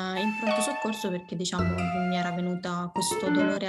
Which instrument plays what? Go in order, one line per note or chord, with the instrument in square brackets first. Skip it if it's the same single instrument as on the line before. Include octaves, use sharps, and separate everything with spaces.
[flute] A5
[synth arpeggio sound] D#5 F#5 C#6
[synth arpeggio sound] F#2 E6 [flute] E5
[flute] F5 [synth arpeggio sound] D#6 D7 E7
[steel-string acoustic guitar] A#5
A4
D4
G#3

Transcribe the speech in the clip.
in, pronto soccorso perché diciamo mi era venuta questo dolore